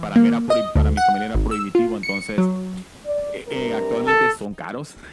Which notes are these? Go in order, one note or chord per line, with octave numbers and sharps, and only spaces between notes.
A#3
D#5
D2
F#5
G#1
E6
F4
C#7
F#3
D5
G2 C3 A#4
A4